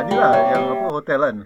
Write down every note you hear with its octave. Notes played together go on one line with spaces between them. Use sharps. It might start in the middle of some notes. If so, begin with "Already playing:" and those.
Already playing: A#3 D5
G3
G3 C#5 E5
G3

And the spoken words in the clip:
ni lah yang apa hotel kan.